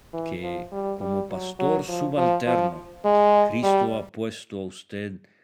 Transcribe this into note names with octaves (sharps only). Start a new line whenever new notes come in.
E3
F3
G3
G3
F#3
F#3
F3
F3
F3
G#3
G3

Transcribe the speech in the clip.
que como pastor subalterno, Cristo ha puesto a usted